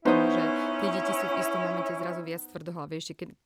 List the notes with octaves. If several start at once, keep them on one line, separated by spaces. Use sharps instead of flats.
B3 C#4 D#4 E4 C5